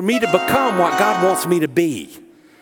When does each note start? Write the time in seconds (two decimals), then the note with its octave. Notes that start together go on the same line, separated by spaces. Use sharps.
0.12 E5
0.21 A3 C4 D#4 F#4 F5
0.90 F#5